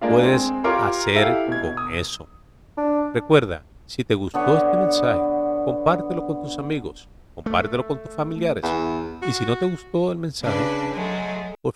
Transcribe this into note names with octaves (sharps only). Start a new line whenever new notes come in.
G#3 A#3 D4 F4
G#3 C4
F4 G4 A#4 C#5 C6 D6
E4 G4 A4 F5
B2 G#6
D#6
D4
D3 B3 C#5
A3
E2
F#4
C#3 D4 B4
F#3 G#3 A3